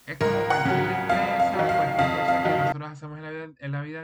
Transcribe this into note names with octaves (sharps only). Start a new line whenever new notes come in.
C#2 A#4
F#5
C#3 F#3
F2 F5
F5
D#3 F#3
F5
F2 F5
F5
D#3 F#3